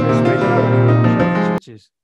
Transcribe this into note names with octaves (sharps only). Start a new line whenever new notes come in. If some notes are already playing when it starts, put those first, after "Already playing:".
Already playing: A#2 D#3 C4
C3
F4
G3
C4
C3
D#4
F3
F3
G#3